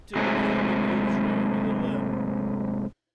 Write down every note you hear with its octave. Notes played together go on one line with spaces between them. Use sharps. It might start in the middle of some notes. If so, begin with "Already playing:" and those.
G#2 C3 F#3 G#3 A3